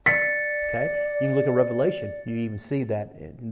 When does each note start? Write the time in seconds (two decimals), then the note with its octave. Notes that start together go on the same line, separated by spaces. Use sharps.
0.06 D5 A6 B6 C#7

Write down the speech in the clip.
Okay? You can look at Revelation. You even see that.